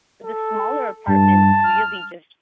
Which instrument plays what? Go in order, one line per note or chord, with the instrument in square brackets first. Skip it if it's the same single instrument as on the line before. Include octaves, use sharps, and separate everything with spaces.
[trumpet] A4
[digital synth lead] G2 [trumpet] A5
[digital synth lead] F6